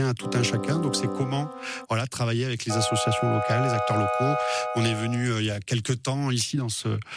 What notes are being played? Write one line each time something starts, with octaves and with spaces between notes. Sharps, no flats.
G2 B3 C4
B4 D#5 F#5 G#5 D#6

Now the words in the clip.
à tout un chacun. Donc c'est comment voilà travailler avec les associations locales, les acteurs locaux. On est venu euh, il y a quelques temps ici dans ce